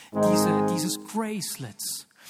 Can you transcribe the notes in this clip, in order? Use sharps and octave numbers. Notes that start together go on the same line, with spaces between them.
G#2 D#3 G#3 C4 D#4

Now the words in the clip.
diese, dieses Gracelets.